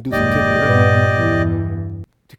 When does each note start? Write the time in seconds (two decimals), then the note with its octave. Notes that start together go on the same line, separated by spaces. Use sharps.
0.12 F1 D#2 G#2 G4 D5 D#5
0.62 G2 A#2 B3
1.18 E2 G2 E3